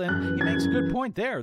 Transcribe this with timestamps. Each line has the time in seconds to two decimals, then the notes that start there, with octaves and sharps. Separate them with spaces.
0.09 F#2 F#6
0.24 E3
0.41 F#2 G#6
0.57 F#2
0.73 E3